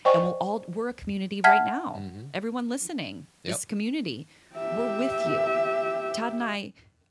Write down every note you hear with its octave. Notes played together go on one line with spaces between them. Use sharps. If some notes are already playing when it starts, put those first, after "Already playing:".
C5 D5 D#5 G5 G#5 C#6
E5 F#5 A5 F6 G#6 B6
G4 E5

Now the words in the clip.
And we'll all, we're a community right now. Mm-hmm. Everyone listening, this community, we're with you. Todd and I